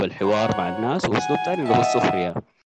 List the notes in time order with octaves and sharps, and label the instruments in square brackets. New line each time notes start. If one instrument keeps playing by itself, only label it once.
[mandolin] C5 A#5 [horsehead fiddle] C#5 F#5
[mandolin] F#5 [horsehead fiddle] G#5
[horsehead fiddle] D#5 E5 [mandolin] F#5 G#5 A5